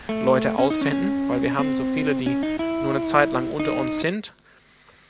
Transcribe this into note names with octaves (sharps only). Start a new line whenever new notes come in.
A3
C#4
D#4
C#4
C#4
C4
C#4
D#4
E4
D#4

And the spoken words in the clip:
Leute aussenden, weil wir haben so viele, die nur eine Zeit lang unter uns sind